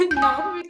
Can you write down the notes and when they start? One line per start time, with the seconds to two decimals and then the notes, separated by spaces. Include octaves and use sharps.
0.11 G6
0.17 G#5
0.22 D#6